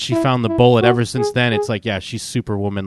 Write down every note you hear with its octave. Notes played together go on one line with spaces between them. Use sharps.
E4
E4
F#4
G#4
G#4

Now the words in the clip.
she found the bullet, ever since then, it's like, yeah, she's Superwoman.